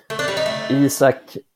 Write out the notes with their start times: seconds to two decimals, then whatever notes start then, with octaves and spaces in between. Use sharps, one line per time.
0.10 A3
0.19 D4
0.28 G3
0.37 D#4
0.46 A3